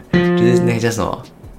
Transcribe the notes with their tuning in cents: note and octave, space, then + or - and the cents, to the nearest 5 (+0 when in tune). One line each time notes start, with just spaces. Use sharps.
F3 +10